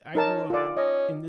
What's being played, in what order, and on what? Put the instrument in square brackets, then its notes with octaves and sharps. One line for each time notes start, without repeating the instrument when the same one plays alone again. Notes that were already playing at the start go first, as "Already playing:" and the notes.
[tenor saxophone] C#4 [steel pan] D#4 A#4 A5
[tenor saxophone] D3 [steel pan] F4 D5
[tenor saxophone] C#4 [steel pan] D#5